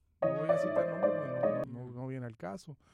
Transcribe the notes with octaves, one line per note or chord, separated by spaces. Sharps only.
E3 C#5 D#5
D5 E5
G#2
C5 D5
G#2 C5 D5
G#3 C#5 D#5